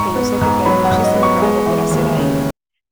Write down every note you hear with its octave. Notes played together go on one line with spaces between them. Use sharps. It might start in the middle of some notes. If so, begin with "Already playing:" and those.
Already playing: G#2 C#6
B3
G#2
F#3 B5
F#5
G#2
D#5
B3
C#6
G#3
E3
D#2
C#3